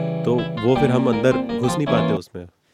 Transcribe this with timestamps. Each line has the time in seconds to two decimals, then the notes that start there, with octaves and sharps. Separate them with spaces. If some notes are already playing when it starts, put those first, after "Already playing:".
Already playing: C#3 E3 G3
0.38 E4 E5
0.57 F4 F5
0.68 F5
0.76 A#2 G3 A#3 G4 G5
1.13 A#3 A#4
1.31 C4 C5
1.49 A#3 A#4
1.63 G4
1.68 F3 F4
1.87 E3 A#3 C#4 E4
1.97 F4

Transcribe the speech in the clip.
तो वो फिर हम अंदर घुस नहीं पाते उसमें।